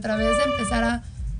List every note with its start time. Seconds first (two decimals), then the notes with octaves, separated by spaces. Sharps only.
0.13 D5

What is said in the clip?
través de empezar a